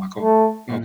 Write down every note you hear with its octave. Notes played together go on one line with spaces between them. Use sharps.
A3